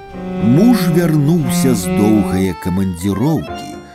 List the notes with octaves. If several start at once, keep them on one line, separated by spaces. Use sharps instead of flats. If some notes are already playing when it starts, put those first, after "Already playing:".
F#3
F3
F#3